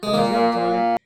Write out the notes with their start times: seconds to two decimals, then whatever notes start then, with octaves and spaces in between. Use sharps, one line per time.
0.03 G#3
0.14 A#2 A#3
0.32 A#2
0.51 A#2
0.70 A#2